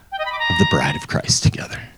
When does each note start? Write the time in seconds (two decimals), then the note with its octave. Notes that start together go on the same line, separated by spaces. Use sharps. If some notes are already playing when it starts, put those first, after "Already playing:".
0.12 G5
0.19 D#5
0.25 B5
0.32 D6
0.39 A#5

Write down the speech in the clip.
of the bride of Christ together.